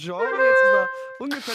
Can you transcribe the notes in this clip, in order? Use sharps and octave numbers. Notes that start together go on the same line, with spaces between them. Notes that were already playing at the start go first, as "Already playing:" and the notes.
A#4
C5
G4
C5